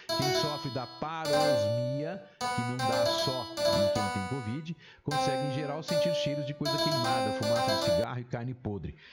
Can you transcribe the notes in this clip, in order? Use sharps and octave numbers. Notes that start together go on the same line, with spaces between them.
E4
F#4
E4
D4
C4
D4
B3
C4
D4
E4
E4
D4
E4
D4
B3
C4
D4
E4
E4
E4
C4
D4
C4
E4
D4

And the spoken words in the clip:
Quem sofre da parosmia, que não dá só em quem tem Covid, consegue em geral sentir cheiros de coisa queimada, fumaça de cigarro e carne podre.